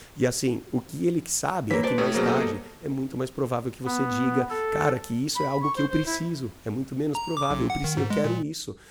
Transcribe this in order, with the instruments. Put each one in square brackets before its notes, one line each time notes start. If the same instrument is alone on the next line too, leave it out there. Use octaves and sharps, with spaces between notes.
[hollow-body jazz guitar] E3 A#3 [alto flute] C#5 [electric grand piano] B6
[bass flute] B4 [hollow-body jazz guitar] C5 D5 A5
[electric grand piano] A2 [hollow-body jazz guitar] C#4 [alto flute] G4
[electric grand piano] B2 F#3 A#3 [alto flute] G#4 [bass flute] C5
[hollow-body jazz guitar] G4 A4 D#5
[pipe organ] B3
A4
[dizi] B5
C#6
C5
C5
E4
[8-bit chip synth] A#5
D6
B1
F#5
D#3
G#2
G#3
A#2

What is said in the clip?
E assim, o que ele sabe é que mais tarde é muito mais provável que você diga, cara, que isso é algo que eu preciso. É muito menos provável, eu, preciso, eu quero isso.